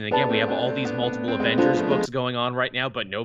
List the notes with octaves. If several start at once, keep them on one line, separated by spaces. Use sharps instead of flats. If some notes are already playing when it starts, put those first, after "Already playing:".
B3 D4 G#4 B4 D5 A5
A3 C4
B3 D4
A3 C4
B3 D4
B3 D4
C4
G#3 B3
G#3 B3 D4 F4 A4 C5
F3 A3
G#3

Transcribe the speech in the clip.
And again, we have all these multiple Avengers books going on right now, but no